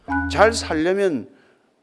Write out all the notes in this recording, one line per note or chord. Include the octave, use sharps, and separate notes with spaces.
E2 C#4 G#5 B5 F#6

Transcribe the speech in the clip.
잘 살려면